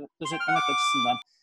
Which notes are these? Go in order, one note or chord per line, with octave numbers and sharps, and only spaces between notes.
C6
G5
F6
F#5
D6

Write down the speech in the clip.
özetlemek açısından